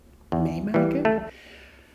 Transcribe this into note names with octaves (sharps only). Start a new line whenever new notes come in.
E2
E3 G3
A3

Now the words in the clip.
meemaken?